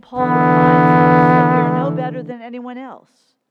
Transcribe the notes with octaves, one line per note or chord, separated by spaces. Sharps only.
D3 E3 B3